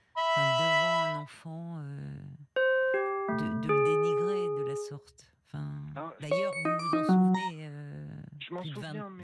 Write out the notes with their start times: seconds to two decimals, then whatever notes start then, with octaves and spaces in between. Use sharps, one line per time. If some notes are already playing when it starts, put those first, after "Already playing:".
0.17 E5 B5
2.56 C5
2.94 G4
3.29 A3
3.69 G#4
6.31 C#5
6.53 C#7
6.65 D#4
6.79 D6
6.93 D#4
7.09 F#3
7.35 A#5